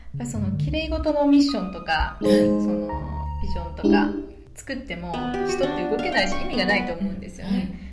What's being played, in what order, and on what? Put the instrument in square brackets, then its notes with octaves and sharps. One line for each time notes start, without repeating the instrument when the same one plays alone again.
[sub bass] C#3
G2
D3
C#2
[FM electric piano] D#6
G#3 D#4 G#4 C5
D2 A#5
G#3 D4 E4 G4
[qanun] B3
G4
F#4
D4
F5
G5
C#6
B3
B4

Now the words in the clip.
その綺麗事のミッションとか、はい、そのビジョンとか作っても人って動けないし意味がないと思うんですよね。